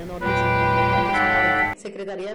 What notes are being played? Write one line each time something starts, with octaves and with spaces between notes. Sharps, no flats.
E2 A#2 F#3 G#3 G4 B4 G5
G#2 A4 C#5 F5 F#5 B6